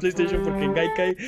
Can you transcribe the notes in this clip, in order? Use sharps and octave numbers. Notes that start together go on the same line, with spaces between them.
G3
A4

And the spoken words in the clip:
PlayStation porque Gaikai